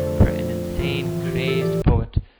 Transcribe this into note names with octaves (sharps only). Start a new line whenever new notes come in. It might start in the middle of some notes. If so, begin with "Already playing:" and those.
Already playing: F2 D3 A3 A4 C5 D5
A#1 A2 E3 F4
G4
A4
D5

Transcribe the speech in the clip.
For an insane, crazed poet.